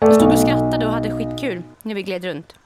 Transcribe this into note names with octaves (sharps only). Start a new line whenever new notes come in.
A3 D5
B1